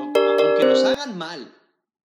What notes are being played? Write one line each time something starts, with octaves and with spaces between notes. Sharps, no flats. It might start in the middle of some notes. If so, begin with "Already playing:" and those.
Already playing: D4
G4 A#4 D5
A#4 D5
C4 C5